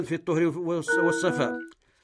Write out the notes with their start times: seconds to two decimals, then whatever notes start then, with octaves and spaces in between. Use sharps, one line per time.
0.88 E4 A#4 F#6
1.27 B3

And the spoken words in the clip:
في الطهر والصفاء.